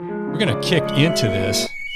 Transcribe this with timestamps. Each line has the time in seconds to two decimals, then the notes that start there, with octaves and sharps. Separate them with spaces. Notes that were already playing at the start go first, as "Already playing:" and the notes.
Already playing: F3
0.09 G#3
0.27 C#3
0.46 C#3 D5
0.65 F3
0.74 D#5
0.84 G#3
1.03 F#3 E5
1.21 A#3
1.40 A2